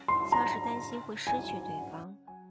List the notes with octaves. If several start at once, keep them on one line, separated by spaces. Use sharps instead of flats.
C6
A#5
G#5